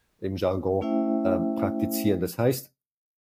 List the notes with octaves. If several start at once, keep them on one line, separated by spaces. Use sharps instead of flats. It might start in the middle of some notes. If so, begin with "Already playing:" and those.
A3 C#4 E4 C5 E5 G5